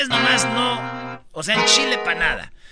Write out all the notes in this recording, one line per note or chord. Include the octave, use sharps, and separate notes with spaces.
B2 A#3 C4
G#3 B3 A#4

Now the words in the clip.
es nomás no, o sea, el chile para nada.